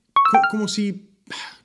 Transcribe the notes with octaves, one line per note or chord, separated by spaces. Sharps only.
C#6
E6
G5
F6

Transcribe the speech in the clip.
como, si,